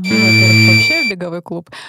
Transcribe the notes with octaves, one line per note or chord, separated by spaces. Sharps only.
A2 D7